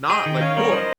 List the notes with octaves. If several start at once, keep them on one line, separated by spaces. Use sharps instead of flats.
G#4 D#5 G5
D#3
C#4 C#5 F5
G3 A#4 C#5
F3 C5 D#5